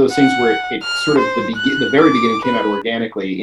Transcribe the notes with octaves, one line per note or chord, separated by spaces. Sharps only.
F#5
F6
C5
F#6
D6
B4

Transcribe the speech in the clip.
those things where it, it sort of the begin the very beginning came out organically